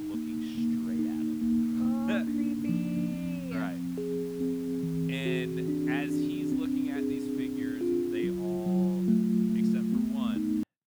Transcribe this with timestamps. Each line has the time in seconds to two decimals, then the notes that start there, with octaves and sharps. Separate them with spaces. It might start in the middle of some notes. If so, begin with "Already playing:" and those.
Already playing: D#4
0.14 A#3
0.57 A#3
0.99 D#4
1.42 A#3
1.85 A#3
2.27 D4
2.69 F3
3.12 C4
3.54 C4
3.98 G#4
4.40 C4
4.83 E3
5.26 F#4
5.68 D4
6.10 D4
6.52 C4
6.96 G#4
7.38 C4
7.81 F4
8.23 F#3
8.66 F#3
9.08 A3
9.51 A3
9.93 B3
10.36 D#4